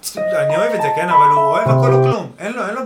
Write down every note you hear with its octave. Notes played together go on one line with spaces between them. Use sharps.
D#5
A#5
A5
B5
E5
C3
G4